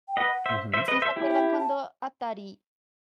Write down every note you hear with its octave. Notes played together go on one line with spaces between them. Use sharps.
G5
B4 D#5 F#5
C5 E5
C5 E5
B4 D#5
C5 E5
E4 G4
G5
A5